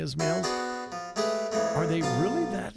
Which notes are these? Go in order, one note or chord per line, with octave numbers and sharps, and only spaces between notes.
E4 F#4 G#5 C6
B3 D4 F#4 G#4 B4 C5
F3
G#3 A3 G4 G#4 B4
F2 E3 G#3 A3
B1 F3 F4 A5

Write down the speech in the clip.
as males, are they really that